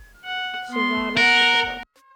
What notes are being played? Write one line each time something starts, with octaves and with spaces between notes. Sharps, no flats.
F#5
B3 C6
A#4 F#5